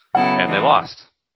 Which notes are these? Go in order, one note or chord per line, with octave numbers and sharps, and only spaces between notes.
C#3 F#3 B3 E4 A4 F#5
E3 G#3 D4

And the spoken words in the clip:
and they lost.